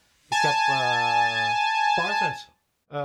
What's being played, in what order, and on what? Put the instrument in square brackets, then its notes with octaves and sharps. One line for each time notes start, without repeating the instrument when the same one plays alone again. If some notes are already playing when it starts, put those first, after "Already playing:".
[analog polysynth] G#5 A5